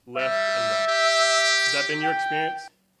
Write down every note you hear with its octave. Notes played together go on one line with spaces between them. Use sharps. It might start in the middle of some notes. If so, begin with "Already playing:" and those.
G3 E5
G4
G5